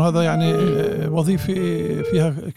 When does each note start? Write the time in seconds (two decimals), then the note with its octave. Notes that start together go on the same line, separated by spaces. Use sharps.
0.10 A3
0.25 F5
0.45 G#4
0.84 D#3
1.23 D3
1.56 A4
1.99 A#4